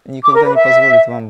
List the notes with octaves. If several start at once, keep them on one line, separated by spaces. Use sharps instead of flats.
D6
A#4
B4
E5